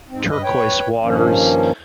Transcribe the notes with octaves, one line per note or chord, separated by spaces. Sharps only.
G#2 C4
G2 B4 D#5
B4 C#5 G5
G2 D#3 F3 A#3 C#4